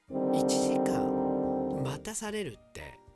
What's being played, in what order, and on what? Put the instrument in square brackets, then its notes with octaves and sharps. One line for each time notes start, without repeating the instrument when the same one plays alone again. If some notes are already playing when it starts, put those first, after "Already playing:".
[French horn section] D3 D#3 G3 C4